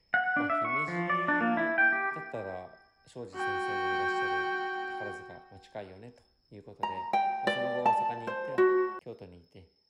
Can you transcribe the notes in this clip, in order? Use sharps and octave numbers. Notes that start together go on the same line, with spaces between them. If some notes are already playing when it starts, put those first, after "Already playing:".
F#5
D4
E5
C#6
F3
D5
D4
A#3
E4
G5
G4
F#4 G5
A#5
G5
D5
A5
C5
F#4